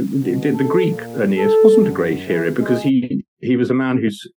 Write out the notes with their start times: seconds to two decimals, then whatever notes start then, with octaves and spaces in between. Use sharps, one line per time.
0.21 B2
0.53 A4
0.88 A#2
1.36 A4
1.79 F#2
2.26 E3
2.58 G#3